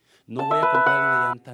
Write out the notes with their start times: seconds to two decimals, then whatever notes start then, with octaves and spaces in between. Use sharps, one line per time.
0.39 A5
0.51 E5
0.63 B4
0.75 B4
0.86 F#5